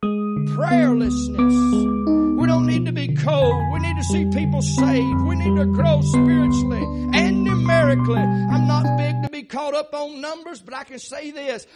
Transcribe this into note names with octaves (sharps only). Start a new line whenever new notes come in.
G#3 D#6
D3
B3
D2
B3 D6
G#3
D#4
B2
F3
D3
F2 G#5
B5
G#5
F2
G3
D3
C4 B5
F2
G3
D3
B3 C6
D2
D4
G3
B2 D6
C6
B2 C6
C6
G3 G#5
B2
D4 G#5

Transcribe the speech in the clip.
Prayerlessness we don't need to be cold. We need to see people saved. We need to grow spiritually and numerically. I'm not big to be caught up on numbers, but I can say this.